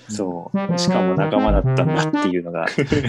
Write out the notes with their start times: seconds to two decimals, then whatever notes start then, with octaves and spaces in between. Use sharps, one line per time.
0.54 G3
0.69 F3
0.88 F#3
1.17 D#3
1.36 C4
1.48 G#1
1.64 C3
1.85 D#3
2.13 D4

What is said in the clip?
そう。しかも仲間だったんだっていうのが、